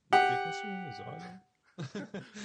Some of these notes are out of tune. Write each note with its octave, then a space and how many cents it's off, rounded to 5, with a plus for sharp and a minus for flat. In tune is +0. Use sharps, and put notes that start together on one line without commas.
G4 +10 F#5 +0